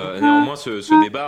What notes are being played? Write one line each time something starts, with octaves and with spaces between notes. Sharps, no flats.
D4
D#4